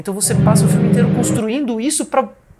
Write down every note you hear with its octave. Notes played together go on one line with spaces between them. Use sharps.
F2 G#2 C3 D#3 F#3 G3